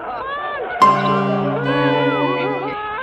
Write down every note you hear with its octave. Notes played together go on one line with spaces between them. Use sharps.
C#3 G3 C6
D4 B4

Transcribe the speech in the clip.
Ai, socorro!